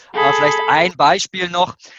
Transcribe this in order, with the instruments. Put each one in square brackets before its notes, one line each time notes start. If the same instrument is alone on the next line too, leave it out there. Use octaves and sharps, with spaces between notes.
[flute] G#4 [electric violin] A4 B5